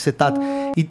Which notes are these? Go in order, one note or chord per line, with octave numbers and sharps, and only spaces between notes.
C#4